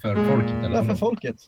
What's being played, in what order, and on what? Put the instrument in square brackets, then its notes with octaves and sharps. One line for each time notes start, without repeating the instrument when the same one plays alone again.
[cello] A#2 [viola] G#3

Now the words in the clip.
För folket? Eller? Ja, för folket.